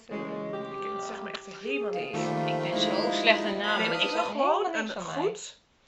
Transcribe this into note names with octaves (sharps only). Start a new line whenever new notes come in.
C#3 E3 F#3 G#3
G4
G#4
F5
D#3 F3 G3 A3 A#3
G#3 D#4 E4
D5 A5 B5 F6
B4 D#6